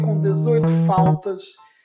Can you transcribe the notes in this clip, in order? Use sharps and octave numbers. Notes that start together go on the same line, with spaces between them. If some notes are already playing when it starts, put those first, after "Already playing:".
Already playing: D#3
E3
E3
D#3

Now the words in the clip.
com 18 faltas